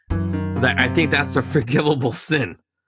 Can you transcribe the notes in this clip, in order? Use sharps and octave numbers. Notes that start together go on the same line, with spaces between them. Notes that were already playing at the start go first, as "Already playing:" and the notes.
F#2 E3
D#3
C#3
C3
C3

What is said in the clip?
that i think that's a forgivable sin.